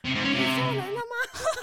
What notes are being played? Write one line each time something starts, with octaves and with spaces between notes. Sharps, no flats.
C3
G#2
C#4
C3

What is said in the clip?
给错人了